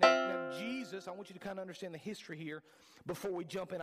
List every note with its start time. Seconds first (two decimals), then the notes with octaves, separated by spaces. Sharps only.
0.03 C4 F4 E5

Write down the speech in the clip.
Now, now Jesus, I want you to kind of understand the history here before we jump in.